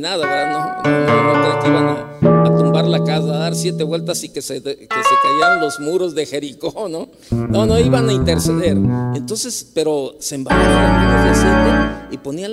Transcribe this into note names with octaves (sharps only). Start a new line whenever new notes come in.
F#4
D3
A#2
D4
D3
E3 A#3 F4 G#4 D5
A3
C#5
C#5
F5
A#2
A2
E2
C3
E2
E3
G2
B2
A1 F#3 A3 C#4 D4 G6